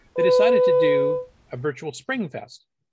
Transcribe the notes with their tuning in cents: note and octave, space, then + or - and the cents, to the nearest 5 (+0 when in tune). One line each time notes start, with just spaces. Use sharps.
B4 +25